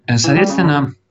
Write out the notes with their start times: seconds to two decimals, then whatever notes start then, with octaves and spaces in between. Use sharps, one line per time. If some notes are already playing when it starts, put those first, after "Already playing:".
0.24 E3
0.37 G3
0.50 C#3
0.64 D3